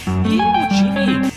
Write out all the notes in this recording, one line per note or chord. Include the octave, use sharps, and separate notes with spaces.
F#2
A3
G#5
G5
G3
C#5
C4